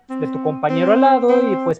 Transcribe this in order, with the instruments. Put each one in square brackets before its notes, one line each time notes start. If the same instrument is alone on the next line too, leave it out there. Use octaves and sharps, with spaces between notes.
[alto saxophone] C4
C4
C4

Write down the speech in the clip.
de tu compañero al lado y pues